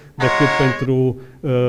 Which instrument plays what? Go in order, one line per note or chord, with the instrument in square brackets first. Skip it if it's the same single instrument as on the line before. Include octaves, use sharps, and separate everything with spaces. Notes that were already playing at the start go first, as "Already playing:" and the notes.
[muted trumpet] G#3 [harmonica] F4 F#5 A#5 [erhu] C#5 [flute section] D#5 C6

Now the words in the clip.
decât pentru uh,